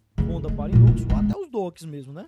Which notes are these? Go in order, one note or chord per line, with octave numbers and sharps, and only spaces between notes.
F2 C#3
G#3
A#2 E4
D#3
G#3 B3